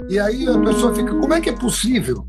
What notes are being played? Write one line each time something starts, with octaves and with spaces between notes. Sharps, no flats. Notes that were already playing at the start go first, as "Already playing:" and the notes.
Already playing: B3
E4
A#3 D#4
G#3
G#3 B3 C#4
B3
D#4
E4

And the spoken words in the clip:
E aí a pessoa fica, como é que é possível?